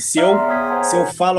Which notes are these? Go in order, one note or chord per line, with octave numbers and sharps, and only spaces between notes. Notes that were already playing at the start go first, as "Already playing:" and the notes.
D5 E5 F5 A#5 F6
B3 G#4 C6
C#5 G5 C6 D#6 G#6 B6
C5 C#5 F#5 G#5 A#5
A#4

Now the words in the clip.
se eu, se eu falo